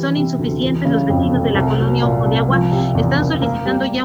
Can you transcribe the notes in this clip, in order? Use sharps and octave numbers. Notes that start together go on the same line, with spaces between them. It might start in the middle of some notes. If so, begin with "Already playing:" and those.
Already playing: E3 G3
C3
D2
E3
C#3
F2
F1
C2
F#3
A#2
C2
F3
C3
E2
F#1
A#3
G3